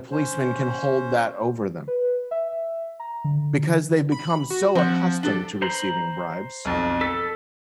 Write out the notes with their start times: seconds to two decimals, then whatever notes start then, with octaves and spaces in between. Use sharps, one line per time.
0.11 C#4 C5
1.88 B4
2.31 E5
3.00 A#5
3.24 D3
4.12 B5
4.50 F#4
4.75 F3 C4 F#5
5.23 D4 G4 A4
5.62 C5 A#5 B5
6.65 B1 F2
7.01 A4 B6